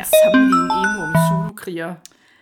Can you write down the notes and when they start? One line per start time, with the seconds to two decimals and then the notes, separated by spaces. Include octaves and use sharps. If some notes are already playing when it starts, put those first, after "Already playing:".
0.13 D#5
0.34 C4
0.52 E6
0.70 A5
0.84 F#6
1.15 E3